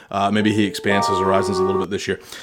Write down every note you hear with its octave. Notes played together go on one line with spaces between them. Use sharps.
A4
G4 A#4 D#5 F5
F#4